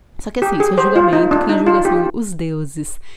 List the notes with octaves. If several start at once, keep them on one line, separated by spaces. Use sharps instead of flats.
G4
G#4
C5
F4
D#4
D4
D#4
F4
G4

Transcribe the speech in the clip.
Só que assim, isso é julgamento, quem julga são os deuses.